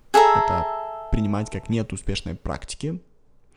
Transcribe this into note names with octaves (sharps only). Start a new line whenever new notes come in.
G#4 A4 E5 A#5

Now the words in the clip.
это принимать как нет успешной практики,